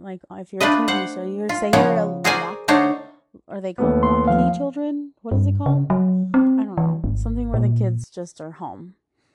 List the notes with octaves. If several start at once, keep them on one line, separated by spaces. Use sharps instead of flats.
A3 D4 F4 B4 D#5
C5 F#5
F4
C#3 F3 B3 C#4 C#5
F#4 G#4 A#4 C5 D5 G#5
D3 A3 D4 D#4 C5 C#5
D#2 A3 B3
C6
F3 F5
G2
C#3
F#3
C4
E3
G#1
A#2